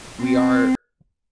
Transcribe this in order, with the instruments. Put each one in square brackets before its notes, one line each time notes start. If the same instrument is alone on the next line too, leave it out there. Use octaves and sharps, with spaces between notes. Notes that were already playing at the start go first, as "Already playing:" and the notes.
[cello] C4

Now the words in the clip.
we are